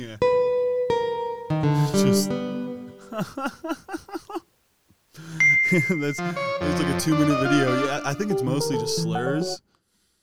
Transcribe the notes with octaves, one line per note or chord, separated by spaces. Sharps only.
B4
A#4
D#3
D3
G3
B3
C7
F3
C#5
F2
D4
D#5
F4
D4
G4
D#3
A#4
A4
E3
F#5
C#5
F#4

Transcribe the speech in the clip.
yeah. Just that's it's like a two minute video. Yeah, I think it's mostly just slurs.